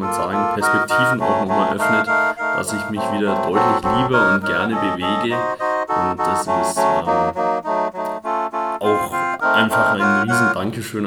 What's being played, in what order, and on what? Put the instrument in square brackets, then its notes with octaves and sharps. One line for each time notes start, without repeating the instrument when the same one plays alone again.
[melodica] A#3 F4 A4
A#3 F4 A4
D#4 F#4 A#4 D#5
D#4 F#4 A#4 D#5
F#3 A3 C#4
F#3 A3 C#4
A3 D#4 A#4 F5
A3 D#4 A#4 F5
A3 D#4 A#4 F5
A3 D#4 A#4 F5
F#3 A3 C4
F#3 A3 C4
F#3 C4 F#4 A4
F#3 C4 F#4 A4
D#4 A#4 C#5
D#4 A#4 C#5
C#4 A4 D#5
C#4 A4 D#5
D#4 F#4 C5 D#5
D#4 F#4 C5 D#5
D#4 F#4 A4
D#4 F#4 A4
F#3 A3 C#4
F#3 A3 C#4
F#3 A#3 D#4
F#3 A#3 D#4
F#3 A3 D#4
F#3 A3 D#4
A3 C#4 F4 A4
A3 C#4 F4 A4
C4 F4 C5 F5
C4 F4 C5 F5
A3 C4 D#4 A#4
A3 C4 D#4 A#4
F4 A#4 C#5 F#5
F4 A#4 C#5 F#5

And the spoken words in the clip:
man sagen, Perspektiven auch nochmal öffnet, dass ich mich wieder deutlich lieber und gerne bewege. Und das ist ähm, auch einfach ein riesen Dankeschön